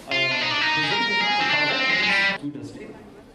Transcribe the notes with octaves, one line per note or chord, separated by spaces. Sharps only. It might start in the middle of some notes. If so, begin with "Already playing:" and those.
F4
D4
D#4
D4
D#4
G#4
A#4
G#4
C4
D4
C4
G#3
G#3
G3